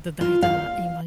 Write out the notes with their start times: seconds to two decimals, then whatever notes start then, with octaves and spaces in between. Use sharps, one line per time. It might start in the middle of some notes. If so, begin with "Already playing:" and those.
0.21 F4
0.43 F5